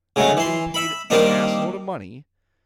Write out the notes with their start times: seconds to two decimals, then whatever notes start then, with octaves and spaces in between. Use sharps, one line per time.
0.16 C#3 F#3 G#3 A3
0.37 E3 C6
0.74 E5 B5
1.10 D#3 G3 A#3 C4 D4 D#4